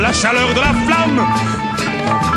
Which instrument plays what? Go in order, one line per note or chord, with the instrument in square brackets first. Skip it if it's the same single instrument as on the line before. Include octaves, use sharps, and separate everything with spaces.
[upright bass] A#3